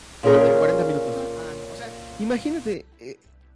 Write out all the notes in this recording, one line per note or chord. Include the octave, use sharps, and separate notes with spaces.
A#2 C#4 G#4 A#4